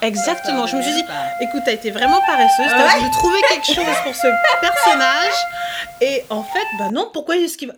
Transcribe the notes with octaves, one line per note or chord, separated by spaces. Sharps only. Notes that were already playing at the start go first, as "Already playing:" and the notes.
F5
G5
F5
F5
G5
A5
G5
A5
A5
F5
F5
G5
A#5
A5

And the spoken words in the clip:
Exactement, Ça sort je me suis dit, part. Écoute, t'as été vraiment paresseuse, Ah t'as ouais voulu trouver quelque chose pour ce personnage. Et en fait, bah non, pourquoi est-ce qu'il va...